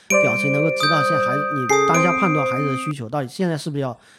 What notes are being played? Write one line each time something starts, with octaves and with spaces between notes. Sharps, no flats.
G3 C5 D5 D7
D#6 G6
C#3 G#4 A4 D#6 C7
C4 C5 D7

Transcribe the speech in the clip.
表情，能够知道现在孩子你当下判断孩子的需求到底现在是不是要